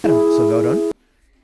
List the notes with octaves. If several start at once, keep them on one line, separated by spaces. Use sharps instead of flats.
E4 G#4